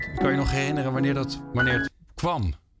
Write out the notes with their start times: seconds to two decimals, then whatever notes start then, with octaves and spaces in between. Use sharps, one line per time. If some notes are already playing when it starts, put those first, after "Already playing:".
Already playing: A6 B6
0.17 F#3 C#4 F#4
0.94 C#3 E3 B3
1.59 F#6
1.70 C#3 G#6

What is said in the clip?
kan je nog herinneren wanneer, dat, wanneer het kwam?